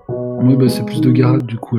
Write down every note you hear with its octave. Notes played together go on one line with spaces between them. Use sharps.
B2
B3
G#3
D#3
D#3